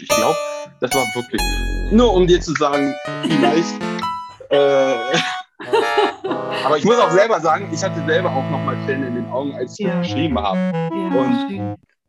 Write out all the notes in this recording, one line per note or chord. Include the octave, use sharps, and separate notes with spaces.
D4 D#5
F#5
F1 G#5
D5 F#5
D3 D#5
G#3 B3 D#4 G#4
F3 A3
B5 E6
F#5 C#6
B2
A4 D5 F5 G#5 A#5
C3 E3 G#3
B3 A#4 C#5
A2 E3
F3
G#2
D#2
F#3
E3
E4
C#4
G#2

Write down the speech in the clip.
Ich glaube, das war wirklich, nur um dir zu sagen, vielleicht äh, aber ich muss auch selber sagen, ich hatte selber auch noch mal Tränen in den Augen, als ich ja. das geschrieben habe. Ja, Und, schön.